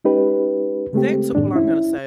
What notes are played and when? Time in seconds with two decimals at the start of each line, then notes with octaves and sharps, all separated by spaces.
0.05 G#3 C#4 D#4 G4 B4
0.93 C#3 G#3 A3 C4 G4
1.35 F#2 A2 D#3 G#3 D4
1.53 C#4 E4